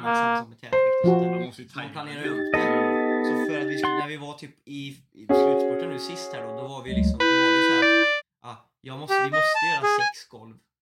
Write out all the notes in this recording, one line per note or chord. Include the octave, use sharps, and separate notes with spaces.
A#3
C5
F3 F4 F#4
D#4 G4 A6
B3 A4 D#5
F#5 C6
C#4 F#4 G#4
D2 F#3 G#3
E4 B4 G6
D5
G4
D#5
A5
G#4
G#5